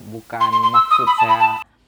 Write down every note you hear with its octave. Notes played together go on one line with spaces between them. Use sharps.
C6
C6
C6
E6
D#6
B5
A5
B5
A5